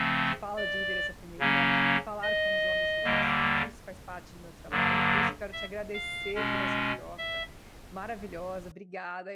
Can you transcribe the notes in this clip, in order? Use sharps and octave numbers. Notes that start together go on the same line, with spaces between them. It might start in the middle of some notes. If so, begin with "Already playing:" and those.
Already playing: C#3 F3 A3 C4
D5
C#3 F#3 A#3 C#4
D#5
D#2 D3 G3 A#3
G2 D3 F#3 A#3
E5
F5
B2 G#3 C#4
E5